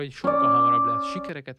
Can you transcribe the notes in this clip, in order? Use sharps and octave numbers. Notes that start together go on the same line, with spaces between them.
C#4 D5